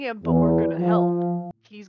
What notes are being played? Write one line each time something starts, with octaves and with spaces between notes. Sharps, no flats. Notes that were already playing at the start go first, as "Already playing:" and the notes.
E2
F3